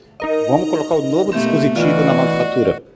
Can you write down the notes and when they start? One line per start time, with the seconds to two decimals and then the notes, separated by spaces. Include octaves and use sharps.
0.20 D#4 A#4 D#5
1.32 B2 A3 A#3 C4 G4 E5
1.76 E3 F4 F#4 D5 D#5